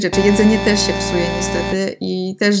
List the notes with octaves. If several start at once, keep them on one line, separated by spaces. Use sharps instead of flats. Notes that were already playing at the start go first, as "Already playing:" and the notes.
A#1 G3 A5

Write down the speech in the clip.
rzeczy. Jedzenie też się psuje niestety i też